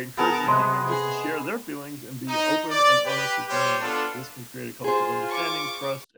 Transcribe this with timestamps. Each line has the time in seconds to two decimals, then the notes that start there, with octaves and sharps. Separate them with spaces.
0.17 B3 G#4 A#4 F#5 A5
0.48 C3 D#5 C6 F#6
0.87 G#4
2.28 D#4
2.70 D5
3.05 G4 B4
3.49 G3 G4 C5 C#5
3.80 B3 D4 F4 A4
4.84 F4 G#4 C5
5.29 C#6 D6